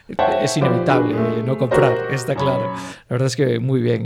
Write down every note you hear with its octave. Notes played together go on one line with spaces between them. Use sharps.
C5 C#5 E5 F#5 G5 A5
F3 G4 B4 C5 D5
D4 F#4 G#4 B4
G#3 A3
F#4 G4 A#4 C5 D#5
F#2 C#5 B5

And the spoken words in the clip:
Es inevitable eh, no comprar, está claro. La verdad es que muy bien.